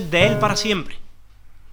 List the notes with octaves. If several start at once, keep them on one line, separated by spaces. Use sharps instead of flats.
B2 D3 G#3